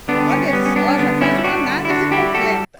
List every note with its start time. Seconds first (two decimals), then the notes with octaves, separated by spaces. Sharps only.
0.08 D3 B3 D4
0.30 G3 C#4
0.48 C#4
0.53 G3 B3
0.66 C#4
0.76 G3 B3 D4
0.88 C#4
0.98 D3 B3 D4
1.21 G3 C#4 E4
1.38 E4
1.44 G3 D4 F#4
1.67 D3
1.85 E4
1.89 D3 D4 F#4
2.12 G3 E4 G4
2.34 G3 F#4 A4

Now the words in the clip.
Olha só, já faz uma análise completa.